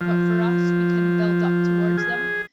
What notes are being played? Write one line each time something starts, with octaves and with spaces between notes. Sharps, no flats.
F3
G#4